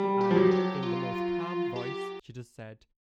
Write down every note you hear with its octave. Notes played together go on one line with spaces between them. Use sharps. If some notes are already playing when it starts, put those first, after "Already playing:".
Already playing: G3
G4
F3
F#3
G4
F4
G4